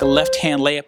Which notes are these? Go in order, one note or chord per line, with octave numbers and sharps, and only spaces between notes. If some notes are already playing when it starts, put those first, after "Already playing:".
B1 C5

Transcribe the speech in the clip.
a left hand layup,